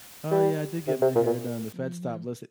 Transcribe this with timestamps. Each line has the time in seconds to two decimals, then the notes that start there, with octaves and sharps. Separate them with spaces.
0.31 G3
0.87 C3
1.02 C3
1.15 A#2
1.26 A#2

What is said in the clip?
Oh yeah, I did get my hair done. The feds stopped listening.